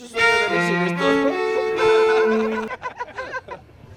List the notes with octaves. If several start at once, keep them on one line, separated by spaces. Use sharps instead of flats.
A#4 F5
F3
C#4 A4
F#4 A4
F4 A4
A3